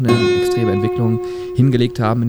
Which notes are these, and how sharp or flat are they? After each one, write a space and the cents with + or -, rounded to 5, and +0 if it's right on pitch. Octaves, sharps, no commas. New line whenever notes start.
F#4 -45